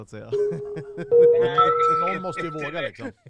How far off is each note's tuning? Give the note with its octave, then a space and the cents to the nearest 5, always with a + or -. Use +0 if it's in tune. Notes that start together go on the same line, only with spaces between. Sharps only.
G#4 -15
A#4 +35
E6 +5